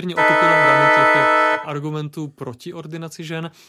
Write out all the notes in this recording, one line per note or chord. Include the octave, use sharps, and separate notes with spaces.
D#4 A4 B4 E5